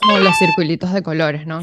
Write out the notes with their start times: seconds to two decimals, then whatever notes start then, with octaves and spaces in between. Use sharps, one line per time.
0.03 C6
0.09 C#5
0.16 A#4
0.22 G4
0.29 A5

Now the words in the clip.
Como los circulitos de colores, ¿no?